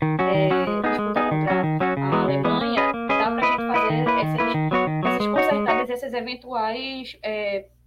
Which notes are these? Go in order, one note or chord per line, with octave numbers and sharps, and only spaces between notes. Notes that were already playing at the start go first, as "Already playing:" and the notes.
D#3
F#3 C#4 F#4
D#3
F#3 C#4 F#4
G#3
B3 D#4 G#4
G#3
B3 D#4 G#4
D#3
F#3 C#4 F#4
D#3
F#3 C#4 F#4
C#3
E3 G#3 B3
C#3
E3 G#3 B3
A#3
C#4 G#4 B4 D#5
A#3
C#4 G#4 B4 D#5
A#3
E4 B4 D#5
A#3
E4 B4 D#5
D#3
A#3 E4 B4
D#3
A#3 E4 B4
D#3
F#3 B3 F#4 C#5
D#3
F#3 B3 F#4 C#5
G#3
D#4 F#4 C#5
G#3
D#4 F#4 C#5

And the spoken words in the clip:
é, disputar contra a Alemanha, dá para a gente fazer essas, essas consertadas, essas eventuais, é,